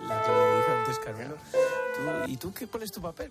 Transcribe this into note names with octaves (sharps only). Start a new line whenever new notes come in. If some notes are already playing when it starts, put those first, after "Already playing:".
Already playing: A4
E5
B4
B4 C5
E5